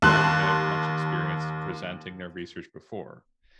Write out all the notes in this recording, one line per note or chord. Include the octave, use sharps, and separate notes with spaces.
D#2 A5 C6 F#6